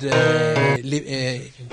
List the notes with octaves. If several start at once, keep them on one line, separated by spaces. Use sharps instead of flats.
D#3
C#3